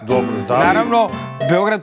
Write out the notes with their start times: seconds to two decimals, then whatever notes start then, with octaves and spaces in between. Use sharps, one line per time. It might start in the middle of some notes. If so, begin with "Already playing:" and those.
0.09 A2 G3 A3 B3 G4 G5
0.50 E4 F#4 A4
0.64 D4 F#4 A4 C#5
0.85 C4
1.08 C3 A3
1.40 D#5 E5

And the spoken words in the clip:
Dobro, da li- Naravno, Beograd